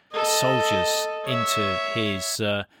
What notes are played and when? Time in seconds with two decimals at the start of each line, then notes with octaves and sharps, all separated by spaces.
0.13 A4 D#5
1.26 C#5 E5